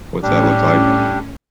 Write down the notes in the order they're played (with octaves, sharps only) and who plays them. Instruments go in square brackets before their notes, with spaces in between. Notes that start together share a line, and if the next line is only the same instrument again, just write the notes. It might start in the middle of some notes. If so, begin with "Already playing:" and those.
[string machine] A2 C#4 [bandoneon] G3 D4 G4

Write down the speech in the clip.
What's that look like?